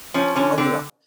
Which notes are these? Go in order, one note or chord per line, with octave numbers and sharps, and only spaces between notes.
F3 C#4
D3 C#4
D3 C4